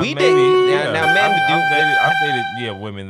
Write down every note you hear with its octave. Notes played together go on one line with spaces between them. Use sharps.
F#4
G5